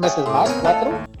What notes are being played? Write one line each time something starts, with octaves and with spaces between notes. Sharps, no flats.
G#4 C#5 E5 F#5 G5
A2 C6 D6
C#2 B3 C4 A#4 C#5 G#5
A3 E4 F4 A4 D#5 A5 F#6
D#2